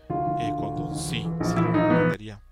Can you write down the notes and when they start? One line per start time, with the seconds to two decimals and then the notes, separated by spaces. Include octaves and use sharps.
0.10 D2 F4
0.27 D2
0.43 D3
0.59 D2
0.75 E1
0.92 D2
1.08 E3
1.25 E3
1.40 A#1
1.57 E3 E4
1.74 A#1 D#4
1.90 E3 B3